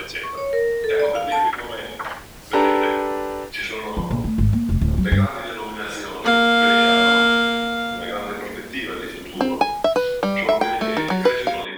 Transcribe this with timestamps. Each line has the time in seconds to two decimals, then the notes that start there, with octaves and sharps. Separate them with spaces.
0.23 C#6
0.37 C#5
0.53 A#4
0.84 A4
0.99 D5
1.15 F5
1.32 A5
2.53 D4 G4 A4 B4 A#5
3.97 F3
4.10 A#1
4.24 A3
4.38 G#1
4.53 A#3
4.69 F1
4.81 D1
4.98 F#3
5.12 G2
6.24 A#3 F5
9.41 C4
9.61 G#5
9.84 E5
9.96 B4
10.23 G3
10.49 E5
10.61 G5
10.81 A3
10.97 D#3
11.10 F#3
11.25 B4
11.47 F5